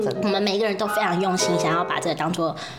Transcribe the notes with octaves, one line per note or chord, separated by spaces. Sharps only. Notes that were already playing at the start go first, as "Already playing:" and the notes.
D#5
G#5 D#6 F6 F#6
G4 A4 C5 D#5 B5 C#7